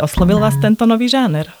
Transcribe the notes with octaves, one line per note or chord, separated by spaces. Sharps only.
F3
C#3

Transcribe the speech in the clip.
Oslovil vás tento nový žáner?